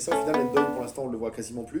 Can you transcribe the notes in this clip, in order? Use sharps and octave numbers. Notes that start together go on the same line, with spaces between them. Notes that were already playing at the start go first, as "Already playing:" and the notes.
A3 C#4
B3
B3 D4